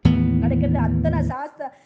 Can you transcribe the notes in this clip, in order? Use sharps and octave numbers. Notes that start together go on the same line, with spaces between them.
D#2 A2 E3 B3